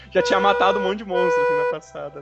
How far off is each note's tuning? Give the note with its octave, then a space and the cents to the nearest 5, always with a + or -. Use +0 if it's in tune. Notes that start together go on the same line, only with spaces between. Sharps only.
B4 -30
B4 -10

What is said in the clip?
Já tinha matado um monte de monstro assim na passada,